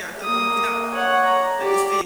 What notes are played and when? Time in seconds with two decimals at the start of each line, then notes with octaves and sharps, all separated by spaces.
0.23 A#3 D#6
0.92 C#5 F#5
1.25 A#5
1.59 G4 D5